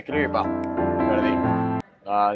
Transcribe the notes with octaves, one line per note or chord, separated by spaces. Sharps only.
F2 D3 G3 D4
C4 E4
F2 D3 G3 D4 F4
C4 E4
C4 E4
A2 F3